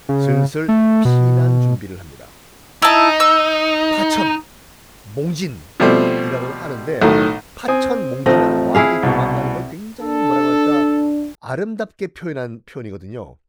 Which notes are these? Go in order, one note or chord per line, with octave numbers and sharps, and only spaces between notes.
C#3
A3
B2
D#4 E4 A5
E6
B2 F3 G3 A3 C4
B1 A2 D#3 A3
C4 G#5 D#6
A1 F3 A3 C4 D#5
E4 G#4 F5
C2 B2
D4 A4